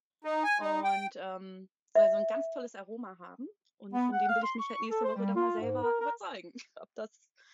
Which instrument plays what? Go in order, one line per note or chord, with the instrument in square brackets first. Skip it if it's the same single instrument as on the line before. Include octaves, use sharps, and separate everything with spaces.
[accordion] D#4
G#5
D#4
G5
[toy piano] E5
[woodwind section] B3
F#5
F5
C6
C#6
A4
C5
G3
F4
G#2
A#4
A#4